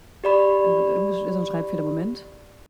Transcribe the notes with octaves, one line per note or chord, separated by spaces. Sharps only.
G4 D5 B5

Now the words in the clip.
Äh, Irgendwie ist so ein Schreibfehler, Moment.